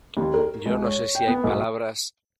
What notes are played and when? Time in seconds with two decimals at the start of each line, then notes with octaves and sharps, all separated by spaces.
0.17 D#2
0.34 A#4
0.66 C#2
0.84 C#5
1.15 G5
1.27 B3
1.44 B1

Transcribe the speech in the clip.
Yo no sé si hay palabras